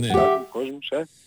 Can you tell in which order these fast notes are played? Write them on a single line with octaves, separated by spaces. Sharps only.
F#5 G4 E5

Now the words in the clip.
ναι. κόσμους, ε.